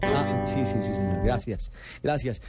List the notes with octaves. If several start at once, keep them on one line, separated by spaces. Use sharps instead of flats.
G2 B2 G3